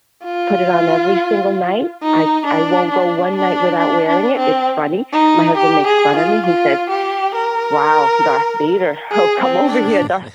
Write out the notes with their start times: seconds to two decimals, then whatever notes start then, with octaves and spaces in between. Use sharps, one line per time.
0.24 F4
2.02 D#4
2.46 D4
2.91 D4
3.36 D4
3.79 D4
4.08 D4
4.38 C4
5.13 D#4
5.58 G4
5.87 G#4
6.16 F4
6.46 F4
6.90 G4
7.35 A#4
9.12 G#4
9.42 C4
9.71 D4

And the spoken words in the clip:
put it on every single night. I I won't go one night without wearing it. It's funny. My husband makes fun of me. He says, "Wow, Darth Vader! Oh, come over here, Darth